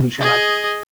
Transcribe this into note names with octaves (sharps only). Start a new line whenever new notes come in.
G#4 D#5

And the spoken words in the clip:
می شود